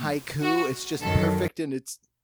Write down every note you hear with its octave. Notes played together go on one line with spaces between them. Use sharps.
F#4
F#2 D#3 F#3 A4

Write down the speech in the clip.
haiku. It's just perfect in its